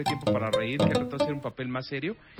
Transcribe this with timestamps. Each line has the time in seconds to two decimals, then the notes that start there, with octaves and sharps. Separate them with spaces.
0.06 G5 A5 C6
0.27 G#2
0.53 C5
0.80 E2 G#2
0.95 B3
1.20 D4